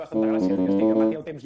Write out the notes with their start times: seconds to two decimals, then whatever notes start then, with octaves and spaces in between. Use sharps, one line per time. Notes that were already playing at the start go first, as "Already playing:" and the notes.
0.14 A2
0.41 F#2
0.49 G2
0.57 F#2
0.68 G2
0.80 A2
0.94 A2